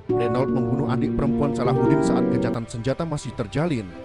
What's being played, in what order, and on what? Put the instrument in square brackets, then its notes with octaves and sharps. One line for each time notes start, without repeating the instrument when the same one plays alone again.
[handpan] A#2 D4 F#4
A#3
A#2
A#3
C#3 G4
A#4
E4 G4
F#3 B3